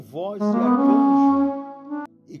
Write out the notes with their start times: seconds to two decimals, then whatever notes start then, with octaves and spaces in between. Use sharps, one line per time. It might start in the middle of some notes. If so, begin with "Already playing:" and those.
0.40 G#3
0.53 A#3
0.64 B3
0.77 C#4
1.88 D4